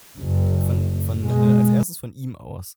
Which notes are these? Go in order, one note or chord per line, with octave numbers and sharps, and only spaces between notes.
F#1
B2 G#3